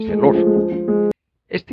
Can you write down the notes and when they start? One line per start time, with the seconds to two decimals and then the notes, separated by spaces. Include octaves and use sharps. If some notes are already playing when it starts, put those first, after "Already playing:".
Already playing: A3
0.09 G#3
0.24 F3
0.35 F3
0.46 G#3
0.56 F3
0.72 F3
0.88 G#3